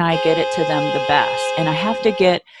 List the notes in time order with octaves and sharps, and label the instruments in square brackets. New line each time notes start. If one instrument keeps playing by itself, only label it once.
[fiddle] G#4 C5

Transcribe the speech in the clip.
i get it to them the best and i have to get